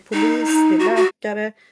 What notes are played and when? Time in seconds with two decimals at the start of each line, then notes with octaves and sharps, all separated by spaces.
0.13 D#4
0.46 D#4
0.79 F#4
0.96 F#4